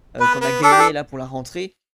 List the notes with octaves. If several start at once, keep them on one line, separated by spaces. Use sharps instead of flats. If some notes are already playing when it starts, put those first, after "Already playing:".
B3 B4
B3
D4 A4
G4
A4